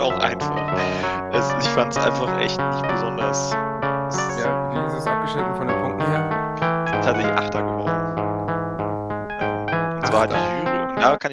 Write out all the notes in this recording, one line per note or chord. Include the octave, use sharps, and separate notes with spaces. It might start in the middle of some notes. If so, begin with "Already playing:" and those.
Already playing: F3
F#2 E5
D3
D#5
F#2 E5
D#5
F#3 C#5
C#3
D5
A#3
C#3 D#5
F#3
C#3
D#5
F#3 D5
C#3
A3
C#3 D5
F#3 D5
C#5
C#3
D#3
A3
F#3
G2 C#5
D#3
F#5
A3
E3 G5
G#5
G#2 G5
F#5
G#3 F5
G#2
E3
G#2
E3
G#2
G#3
G#5
G#2 G5
G5
E3 G#5
G#2 G5
F3 G#5
C4
G#3